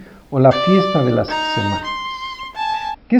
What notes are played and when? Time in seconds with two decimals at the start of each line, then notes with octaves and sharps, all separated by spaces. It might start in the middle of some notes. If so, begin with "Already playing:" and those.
0.51 D5
1.28 D#4 A#5
1.85 C6
2.56 G#5 A5